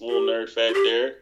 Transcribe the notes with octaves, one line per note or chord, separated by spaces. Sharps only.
G4
F4
G4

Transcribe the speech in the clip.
little nerd fact there.